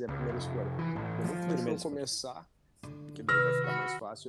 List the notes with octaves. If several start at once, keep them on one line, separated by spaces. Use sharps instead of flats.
C#2
F1
E3
A1
F3
D3
C3 D#3 B4 E6 F6 A#6
F#4 B5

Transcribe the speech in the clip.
é a primeira escolha. Ainda bem que tu deixou começar, porque daí vai ficar mais fácil.